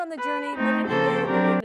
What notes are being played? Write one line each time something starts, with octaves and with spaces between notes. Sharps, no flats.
B4
A3 C4 D#4
C#3 F3 A#3 A4 C5 G5
F#3 C4 D4 G4 A#4